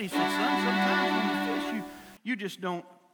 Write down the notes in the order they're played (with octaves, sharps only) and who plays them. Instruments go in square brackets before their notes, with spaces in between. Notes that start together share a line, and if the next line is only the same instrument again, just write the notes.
[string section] G3 D4 E4 F#4